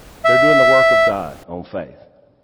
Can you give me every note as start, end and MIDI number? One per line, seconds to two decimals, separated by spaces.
0.25 1.07 76